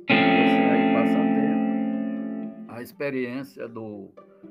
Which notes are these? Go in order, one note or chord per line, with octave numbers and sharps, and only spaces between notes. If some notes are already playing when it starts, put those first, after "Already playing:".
F3 A3 C4 C#4